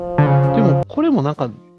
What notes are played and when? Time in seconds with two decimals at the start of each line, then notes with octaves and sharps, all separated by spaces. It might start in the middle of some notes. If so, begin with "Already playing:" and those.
Already playing: F3
0.18 D3
0.26 C#3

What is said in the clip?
でもこれもなんか、